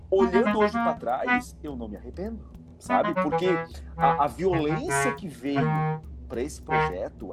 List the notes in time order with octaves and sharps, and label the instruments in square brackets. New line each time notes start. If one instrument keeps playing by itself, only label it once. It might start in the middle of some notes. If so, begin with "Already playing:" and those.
[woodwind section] A#3
A#3
G#3
G#3
A#3
B3
B3
G#3
F#3
E3
E3
E3
C#3
D#3
C#3
C#3
D#3
D#3